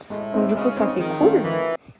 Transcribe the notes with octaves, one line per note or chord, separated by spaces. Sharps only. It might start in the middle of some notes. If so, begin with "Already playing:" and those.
A2 G#3
C4 D#4
C#3 G#3
C4 D#4
D#3 F3
A3 C#4 F4
E3 F3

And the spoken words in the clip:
Donc du coup, ça c'est cool.